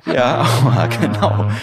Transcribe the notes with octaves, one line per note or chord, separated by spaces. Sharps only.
A#2
A#2
A#2
C3
A#2
G#2
G#2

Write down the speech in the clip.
Da, ja, aua, genau.